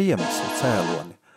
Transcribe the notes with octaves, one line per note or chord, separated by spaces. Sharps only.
A3 B3 D#4 F4 G#5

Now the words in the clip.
iemeslu cēloni,